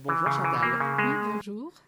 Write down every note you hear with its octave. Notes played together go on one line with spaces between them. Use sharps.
E3
C#3
E3
A#3
C#3
G#3